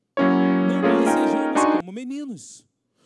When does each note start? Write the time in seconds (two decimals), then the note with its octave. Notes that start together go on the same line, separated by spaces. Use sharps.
0.17 F#3 A#3 C#4 E4 C#5
0.83 A3 A#3 C#4 F4 G#4
1.06 C#4 D#4 F4 A#4 G5
1.55 D4 D#4 F#4 G#5 C6 C#6